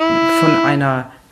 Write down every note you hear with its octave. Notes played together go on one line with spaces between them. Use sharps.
E4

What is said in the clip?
von einer